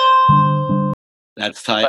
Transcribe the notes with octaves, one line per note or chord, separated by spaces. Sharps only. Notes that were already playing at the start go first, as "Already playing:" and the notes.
Already playing: C5
D3 G3 D4
D3 G3 D4